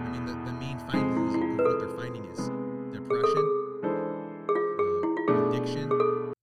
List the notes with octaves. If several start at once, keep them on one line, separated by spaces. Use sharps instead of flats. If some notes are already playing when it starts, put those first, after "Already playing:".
Already playing: E2 B2 A3
F2 C3 G#3 C4 G#4
E4
E4
F4
B4
A4
C3 G#3 B3
G#4
A4
G#4
E3 G#3 D4 A4 C5
G#4
F4
G#4
E4
F4
B2 A3 D4 G#4
G#4
A4